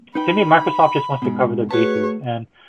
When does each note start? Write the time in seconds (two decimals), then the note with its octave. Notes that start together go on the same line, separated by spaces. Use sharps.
0.15 D#4 B4 G5 B5
1.22 G#2 B2
1.71 A3 F#4 G#4 B4 C#5 F#5 A5